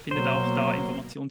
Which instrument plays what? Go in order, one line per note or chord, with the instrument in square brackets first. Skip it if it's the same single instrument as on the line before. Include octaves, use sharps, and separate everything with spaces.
[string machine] B2 A#3 [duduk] F#3 [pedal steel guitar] C5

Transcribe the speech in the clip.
findet auch da Informationen